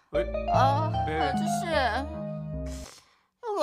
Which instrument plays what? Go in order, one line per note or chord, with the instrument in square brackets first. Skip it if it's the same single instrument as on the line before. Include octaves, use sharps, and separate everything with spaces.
[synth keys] A1 D5
D#5
F5
A2 F3 E5
D#2 G5
F#5
D#3 G#3
F5
D#2 D#5
D#3 G#3
C2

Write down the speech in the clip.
어, 아, 네. 아저씨. 여기